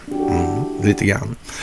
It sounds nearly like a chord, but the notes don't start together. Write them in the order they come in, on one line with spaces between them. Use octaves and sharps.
D4 G4 F#4 A4 E4